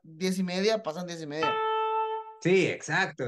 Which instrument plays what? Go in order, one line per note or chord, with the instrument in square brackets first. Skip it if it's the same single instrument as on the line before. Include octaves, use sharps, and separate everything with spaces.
[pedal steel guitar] A4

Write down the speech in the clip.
diez y media, pasan diez y media. Sí, exacto.